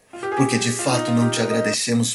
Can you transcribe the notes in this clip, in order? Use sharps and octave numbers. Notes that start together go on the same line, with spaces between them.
F4
G4
G#4
G4
F4
D#4
F4
G4
A#4
D#5